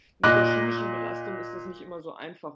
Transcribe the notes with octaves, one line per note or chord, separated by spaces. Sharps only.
A#2 D#5 D6 F#6